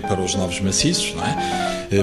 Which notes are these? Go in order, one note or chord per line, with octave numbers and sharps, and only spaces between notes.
G#3 G5
C4
G#3
G#3
F#2 G#5
G5
F#2 F#5
F5
E5